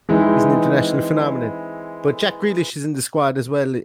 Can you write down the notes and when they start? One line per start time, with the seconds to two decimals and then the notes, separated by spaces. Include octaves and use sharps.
0.09 E3 G#3 C4 D#4 E4